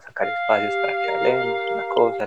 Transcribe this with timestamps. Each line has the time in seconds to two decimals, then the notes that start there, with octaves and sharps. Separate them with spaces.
0.20 F5
0.64 G4
1.04 A#4 A#5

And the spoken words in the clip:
sacar espacios para que hablemos, una cosa,